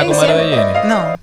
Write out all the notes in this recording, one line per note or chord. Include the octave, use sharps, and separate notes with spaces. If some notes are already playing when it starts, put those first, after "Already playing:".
Already playing: B4 C#5
C5 D5
E5
C#5 D#5
D#5
D5 E5
D#5 F5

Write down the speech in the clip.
es la comadre de Jenny? No.